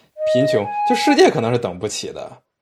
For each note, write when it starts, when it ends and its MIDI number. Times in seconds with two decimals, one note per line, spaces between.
0.17 0.57 75
0.63 1.13 80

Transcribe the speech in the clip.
贫穷，就世界可能是等不起的。